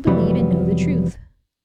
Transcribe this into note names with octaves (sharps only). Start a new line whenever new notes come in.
F2 C3 E3 F#3 G3 B3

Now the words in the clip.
believe and know the truth.